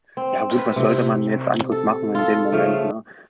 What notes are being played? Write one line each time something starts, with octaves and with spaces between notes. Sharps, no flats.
C4
B4
C3
A4
F4 A4
C#3 F3 A3 F5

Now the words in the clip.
Ja, gut, was sollte man jetzt anderes machen in dem Moment, ne?